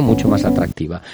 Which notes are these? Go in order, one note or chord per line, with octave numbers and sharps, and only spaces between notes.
G1 B3 C#4
C4 D4
G1 B3 C#4